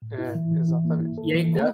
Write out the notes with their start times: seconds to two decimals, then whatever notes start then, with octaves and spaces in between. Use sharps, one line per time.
0.02 A2
0.18 E4
0.35 E3
0.51 E3
0.68 E4
0.85 A#3
1.00 E4
1.18 A4
1.34 E3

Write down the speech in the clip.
É, exatamente. E aí, como é.